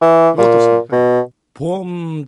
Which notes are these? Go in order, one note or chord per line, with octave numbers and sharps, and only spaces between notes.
E3
A#2
B2